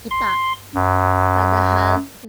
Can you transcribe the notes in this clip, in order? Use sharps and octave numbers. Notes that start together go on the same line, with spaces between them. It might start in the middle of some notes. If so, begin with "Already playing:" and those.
C6
F#2